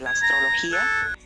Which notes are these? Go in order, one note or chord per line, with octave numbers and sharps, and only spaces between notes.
G#6
A#5
A4 F#6